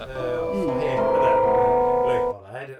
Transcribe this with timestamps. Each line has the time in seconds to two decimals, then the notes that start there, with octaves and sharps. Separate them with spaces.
0.15 E3 D5
0.68 C3 C5 G#5
0.97 A2 E3 A#4 C6
1.43 B3